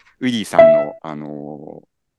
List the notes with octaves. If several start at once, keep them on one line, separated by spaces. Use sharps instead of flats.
E5